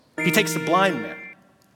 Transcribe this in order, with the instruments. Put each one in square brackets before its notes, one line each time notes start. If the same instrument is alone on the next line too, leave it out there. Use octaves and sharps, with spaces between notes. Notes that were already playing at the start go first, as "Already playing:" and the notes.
[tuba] E3 [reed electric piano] D#4 [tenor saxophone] A#4 [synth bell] A6 C7 D7